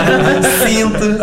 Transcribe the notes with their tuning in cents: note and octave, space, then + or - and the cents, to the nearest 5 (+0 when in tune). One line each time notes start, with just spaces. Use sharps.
F#4 +35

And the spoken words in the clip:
cinto.